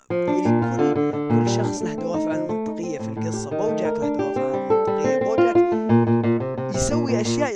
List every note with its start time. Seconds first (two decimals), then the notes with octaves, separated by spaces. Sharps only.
0.10 F3
0.28 D4
0.45 A#2
0.62 F4
0.79 D3
0.95 D3
1.13 D3
1.30 A#2
1.47 G3
1.63 D4
1.80 A3
1.98 C4
2.14 D#4
2.32 F3
2.49 A3
2.66 D#4
2.83 C4
2.99 A2
3.17 A2
3.34 G4
3.51 D#3
3.68 A3
3.85 A#4
4.02 D4
4.19 G4
4.36 C4
4.53 G3
4.70 A4
4.87 G3
5.04 C4
5.21 C4
5.38 F4
5.55 F4
5.72 A3
5.89 A#2
6.07 A#2
6.23 A#2
6.40 C3
6.58 C3
6.74 C3
6.91 A#2
7.08 A#2
7.25 A#2